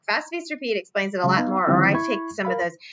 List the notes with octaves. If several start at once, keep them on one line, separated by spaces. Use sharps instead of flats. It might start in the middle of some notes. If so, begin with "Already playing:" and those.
C#3 F#3 G#3
B3 D#4 F5
D3 D#3 F3 G3 C4 E4
E4 B5 C#6 G#6
A#4 F5 B5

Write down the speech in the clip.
Fast Feast Repeat explains it a lot more. Or I take some of those